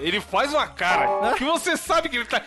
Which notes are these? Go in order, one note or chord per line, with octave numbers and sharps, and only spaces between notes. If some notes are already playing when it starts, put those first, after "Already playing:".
G3 G#5 C#6